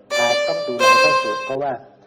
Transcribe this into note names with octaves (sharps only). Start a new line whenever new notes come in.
D5
C5